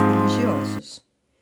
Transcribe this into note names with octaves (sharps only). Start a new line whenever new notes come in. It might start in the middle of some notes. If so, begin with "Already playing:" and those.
Already playing: G#2 F3 G#3 C4